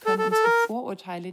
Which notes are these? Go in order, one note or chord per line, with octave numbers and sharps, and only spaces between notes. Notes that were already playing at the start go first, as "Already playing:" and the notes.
A4
A4
A4
A#4